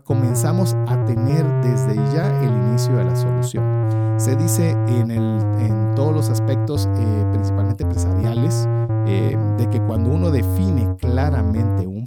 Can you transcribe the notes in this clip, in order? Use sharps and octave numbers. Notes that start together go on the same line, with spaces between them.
A2
B2
A#2
B2
A2
A2
C#3
C3
C#3
C#3
B2
A#2
A2
A2
G#2
A2
G2
F2
F2
F#2
A#2
A#2
A2
A2
G#2
F#2
F2
G2